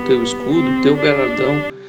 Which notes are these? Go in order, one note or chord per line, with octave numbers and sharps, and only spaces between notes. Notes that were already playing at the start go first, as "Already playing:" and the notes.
Already playing: B3
C4
D4